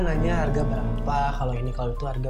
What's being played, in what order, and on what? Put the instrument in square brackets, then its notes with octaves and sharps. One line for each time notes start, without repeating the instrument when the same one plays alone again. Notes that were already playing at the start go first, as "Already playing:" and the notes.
[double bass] A#1 A3